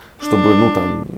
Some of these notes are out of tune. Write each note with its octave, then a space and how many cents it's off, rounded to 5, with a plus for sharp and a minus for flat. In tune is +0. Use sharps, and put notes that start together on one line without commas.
D4 +15